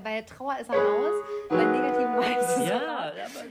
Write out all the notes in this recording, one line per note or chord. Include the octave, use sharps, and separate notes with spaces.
G#3 G#4 B4 C#5
D#3 F#3 G#3 B3 B4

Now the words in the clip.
Bei Trauer ist er raus, bei negativen Vibes ist Ja, er raus.